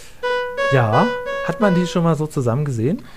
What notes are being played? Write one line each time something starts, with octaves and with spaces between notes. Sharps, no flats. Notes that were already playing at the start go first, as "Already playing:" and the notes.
B4
C#5
B4
C#5
B4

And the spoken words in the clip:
Ja, hat man die schon mal so zusammen gesehen?